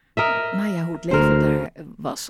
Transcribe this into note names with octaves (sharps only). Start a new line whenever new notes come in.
A#4 D#5 E5
D2 A#4 C5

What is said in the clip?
nou ja, hoe het leven daar eh, was.